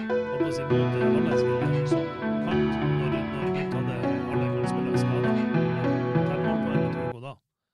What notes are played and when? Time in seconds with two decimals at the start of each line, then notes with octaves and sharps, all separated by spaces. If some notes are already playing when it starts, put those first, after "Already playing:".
Already playing: A3
0.10 B4
0.40 E4
0.70 B2
1.01 A3
1.31 B4
1.61 D3
1.91 E4
2.22 A3
2.51 D2
2.81 D3
3.12 E4
3.42 F#3
3.72 B2
4.03 C#4
4.33 B2
4.64 F#3
4.94 B2
5.23 A3
5.54 E3
5.84 C#4
6.15 E3
6.44 A3
6.74 E3